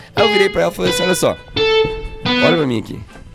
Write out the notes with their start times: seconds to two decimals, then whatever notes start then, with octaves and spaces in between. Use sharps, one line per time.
0.18 G#4
0.87 B4
1.57 A4
2.26 B3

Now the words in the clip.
Aí eu virei pra ela e falei assim: olha só, olha pra mim aqui.